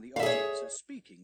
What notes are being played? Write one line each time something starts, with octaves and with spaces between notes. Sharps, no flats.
G#4 C#5 E5 F5